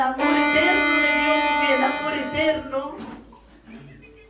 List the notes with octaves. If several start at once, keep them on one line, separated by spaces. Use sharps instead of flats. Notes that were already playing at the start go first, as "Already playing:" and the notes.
D4 D#5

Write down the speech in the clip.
amor eterno de Dios, porque el amor eterno,